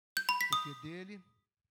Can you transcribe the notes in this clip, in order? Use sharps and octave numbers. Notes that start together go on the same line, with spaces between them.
G6
B5
B6
D#6